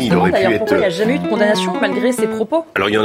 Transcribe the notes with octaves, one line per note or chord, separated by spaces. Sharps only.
F3
E5
G#4
B4
F2
E4
A#3
F#3
C#4
B3
A3